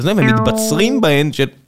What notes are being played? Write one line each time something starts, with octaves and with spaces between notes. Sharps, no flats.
A3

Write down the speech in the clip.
מתבצרים בהן של...